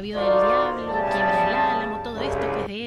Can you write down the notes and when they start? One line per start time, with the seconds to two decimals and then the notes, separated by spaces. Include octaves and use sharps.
0.14 D#4 F4 F#4 A4 C5 D5
0.88 A2 C#3 G3 B3 G#4 A5
2.14 C2 F#2 C#3